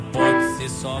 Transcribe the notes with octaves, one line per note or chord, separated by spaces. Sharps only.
G3 E4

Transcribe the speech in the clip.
pode ser só